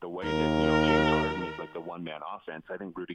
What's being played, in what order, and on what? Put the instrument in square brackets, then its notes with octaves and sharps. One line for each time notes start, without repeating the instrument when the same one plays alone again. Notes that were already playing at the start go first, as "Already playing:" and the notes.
[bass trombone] D#2 [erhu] A#4